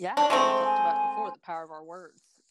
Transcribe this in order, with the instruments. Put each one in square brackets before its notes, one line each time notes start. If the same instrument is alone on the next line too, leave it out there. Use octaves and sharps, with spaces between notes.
[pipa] D4
G#3 A3 C4
[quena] G#5